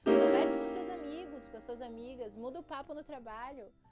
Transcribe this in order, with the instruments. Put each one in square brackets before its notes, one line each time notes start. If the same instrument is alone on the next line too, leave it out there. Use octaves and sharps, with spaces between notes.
[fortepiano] A#3 C#4 D#4 E4 G4